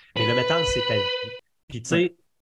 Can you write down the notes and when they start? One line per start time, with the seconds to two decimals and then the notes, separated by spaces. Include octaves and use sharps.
0.17 B4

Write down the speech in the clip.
Mais le métal, c'est ta vie. Puis, tu sais,